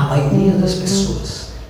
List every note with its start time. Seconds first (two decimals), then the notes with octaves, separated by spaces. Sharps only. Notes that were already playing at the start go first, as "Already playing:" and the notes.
0.31 G3
0.61 F#3
0.76 F#3
0.91 G3